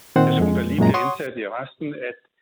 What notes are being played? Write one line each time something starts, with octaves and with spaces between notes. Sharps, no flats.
A#2 D#3 C4 C5 F#5
F2 G#3
F#2 A#2 G#3 A#5
C#5 F#5 C6 C#6 D#6